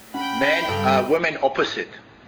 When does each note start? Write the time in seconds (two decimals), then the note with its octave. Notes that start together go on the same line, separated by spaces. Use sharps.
0.14 C#4 F#5 G5 B5
0.68 G2 C#3 A4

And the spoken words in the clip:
Man, uh, woman opposite.